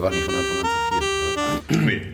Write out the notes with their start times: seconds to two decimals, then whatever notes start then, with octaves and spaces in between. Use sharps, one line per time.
0.10 G4
0.28 G4
0.64 A#4
0.91 A#4
1.00 G4
1.36 D4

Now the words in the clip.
wart nicht von Anfang an zu viert, oder? Nee.